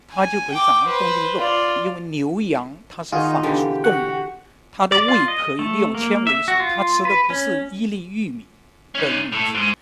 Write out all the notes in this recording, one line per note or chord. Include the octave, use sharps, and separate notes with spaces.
G#5
G5 D6
B4 C5
F4 D5
D#3 D#4 F4 F#4 G#4
B2 D3 E3 G4
F#4 F#5
D5
F4
D#5
A3
A#3
E5
F#4
F4
B4
C#4
C#4 D#4
A2 A4
G#2 G#3